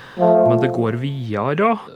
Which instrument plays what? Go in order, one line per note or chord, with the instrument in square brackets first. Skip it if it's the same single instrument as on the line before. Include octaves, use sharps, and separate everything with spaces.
[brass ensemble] F3 A3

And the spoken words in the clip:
Men det går videre,